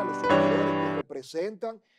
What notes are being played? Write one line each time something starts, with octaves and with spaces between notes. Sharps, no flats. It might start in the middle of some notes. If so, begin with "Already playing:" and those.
Already playing: B2 G3 D4 B4
B4
G2 E3 G3 D4 C#5